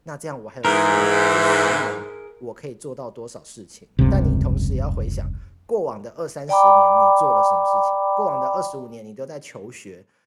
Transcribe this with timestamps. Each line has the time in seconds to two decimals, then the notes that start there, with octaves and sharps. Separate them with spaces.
0.65 G#2 E3 G#4 A#4
3.99 F1 C#2 G2 C3
6.49 D5 G5 A#5 B5 D6